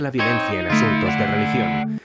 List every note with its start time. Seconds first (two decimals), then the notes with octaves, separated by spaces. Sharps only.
0.19 C4 D#4 C#5
0.70 D3 A3 E4 F4
1.06 D5 F#5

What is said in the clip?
la violencia en asuntos de religión,